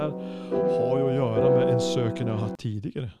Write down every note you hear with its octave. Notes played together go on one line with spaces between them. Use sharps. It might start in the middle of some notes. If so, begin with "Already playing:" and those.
Already playing: F#3 C4 D#4 G4 B4
E3 B3 E4 G4 B4
F#3 B3 E4 G4 B4
F#3 C4 E4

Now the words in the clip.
her, har jo å gjøre med en søken jeg har hatt tidligere.